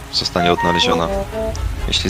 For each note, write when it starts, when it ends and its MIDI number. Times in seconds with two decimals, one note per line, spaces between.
0.40 0.52 77
0.58 0.82 82
0.82 0.98 59
1.05 1.22 55
1.32 1.50 57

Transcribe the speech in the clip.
zostanie odnaleziona. Jeśli